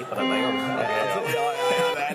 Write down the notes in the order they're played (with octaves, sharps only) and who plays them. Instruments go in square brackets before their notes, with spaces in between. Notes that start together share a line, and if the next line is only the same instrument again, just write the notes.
[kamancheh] C4
D#5 A5
A#4
B4 G5